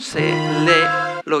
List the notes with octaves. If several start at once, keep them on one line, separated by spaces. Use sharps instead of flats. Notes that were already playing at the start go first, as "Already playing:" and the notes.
D#3 F4 B5
C5 F5 E6 G#6